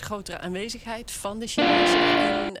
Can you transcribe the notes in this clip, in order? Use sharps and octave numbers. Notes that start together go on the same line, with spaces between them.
D4 F4